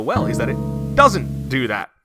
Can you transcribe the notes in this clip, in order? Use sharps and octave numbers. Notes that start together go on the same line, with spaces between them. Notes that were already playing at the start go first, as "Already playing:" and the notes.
C#2 G#2 E3 A3 D#4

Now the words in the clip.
well is that it doesn't do that.